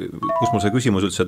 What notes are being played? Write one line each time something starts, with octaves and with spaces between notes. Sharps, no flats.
C#6
E5
B5
F5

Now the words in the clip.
kus mul see küsimus üldse